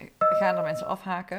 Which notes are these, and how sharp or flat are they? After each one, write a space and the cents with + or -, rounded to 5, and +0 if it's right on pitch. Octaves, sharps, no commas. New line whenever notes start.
D#5 +0 E6 +0